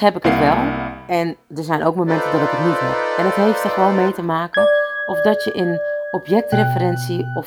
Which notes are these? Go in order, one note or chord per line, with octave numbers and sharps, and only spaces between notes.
C2 A#3 E4 F5 F#5 C7
D#4 F4 A4 B4 C5 D5
D5 G#6
B2 G5 F#6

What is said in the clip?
heb ik het wel en er zijn ook momenten dat ik het niet heb. En het heeft er gewoon mee te maken of dat je in objectreferentie of